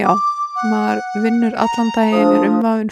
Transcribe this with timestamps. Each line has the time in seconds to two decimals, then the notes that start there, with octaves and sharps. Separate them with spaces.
0.05 D6
0.56 F#5
1.60 A#5
2.12 F3 D4 D#6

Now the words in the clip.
já, maður vinnur allan daginn, er umvafinn